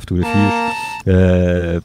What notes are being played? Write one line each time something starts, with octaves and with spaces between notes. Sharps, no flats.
A#3 A5 A#5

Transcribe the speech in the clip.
fotografias dias. Uh,